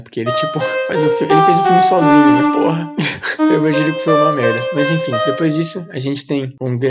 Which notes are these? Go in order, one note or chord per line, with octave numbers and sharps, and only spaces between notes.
D#5
C5
A#4
G4
F#4
D4
D#4
C5
D5
C5
C5
D#5